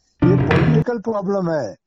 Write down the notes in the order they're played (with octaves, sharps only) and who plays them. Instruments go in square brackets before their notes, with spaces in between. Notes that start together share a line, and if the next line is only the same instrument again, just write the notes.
[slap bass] C3 F3 D4
D1 G1
C2 F2 C#3
D#3 A#3 B3 C#4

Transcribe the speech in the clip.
ये पॉलिटिकल प्रॉब्लम है,